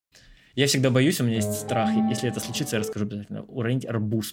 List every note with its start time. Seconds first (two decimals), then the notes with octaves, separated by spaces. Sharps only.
1.35 G#2
1.53 D3
1.68 G5
1.83 A3
1.96 A3
2.10 D5
2.38 E2
2.55 B3
2.75 A4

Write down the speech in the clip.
Я всегда боюсь, у меня есть страх, если это случится, я расскажу обязательно, уронить арбуз